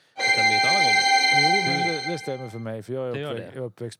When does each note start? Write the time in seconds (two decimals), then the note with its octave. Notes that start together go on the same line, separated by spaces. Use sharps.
0.19 G5 C7